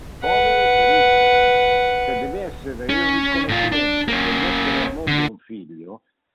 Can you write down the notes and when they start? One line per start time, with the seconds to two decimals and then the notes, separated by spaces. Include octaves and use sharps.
0.24 B4 F#5
2.90 C#4
3.49 A2 F4
3.72 D4
4.08 A#3 C#4
5.07 D3